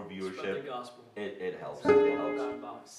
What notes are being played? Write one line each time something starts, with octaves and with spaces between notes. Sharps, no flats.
D4 G#4